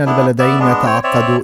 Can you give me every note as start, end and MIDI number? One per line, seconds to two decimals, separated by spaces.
0.06 0.26 59
0.06 0.26 62
0.06 0.26 64
0.39 0.59 59
0.39 0.59 74
0.39 0.59 76
0.59 0.85 56
0.59 0.85 59
0.59 0.85 62
0.86 0.98 60
0.86 0.98 73
0.86 0.98 79
1.04 1.37 60
1.04 1.37 73
1.04 1.37 74
1.04 1.37 76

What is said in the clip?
البلدين يتعقد